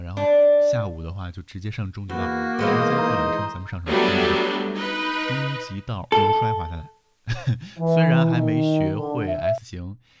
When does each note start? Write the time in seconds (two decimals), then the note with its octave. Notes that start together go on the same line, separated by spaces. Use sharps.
0.17 D4
2.09 E2 A#3 F#4
2.59 E3 G#3 B3 C5 D#5
2.98 D#4
3.88 F#3 G3 A3 B3 D4 A4
4.75 D#4 B4
6.12 A4
7.78 E3
8.30 D#3
8.97 D3
9.27 E5